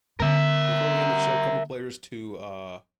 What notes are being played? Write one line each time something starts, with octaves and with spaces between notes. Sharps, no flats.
D3 B3 A#4 E5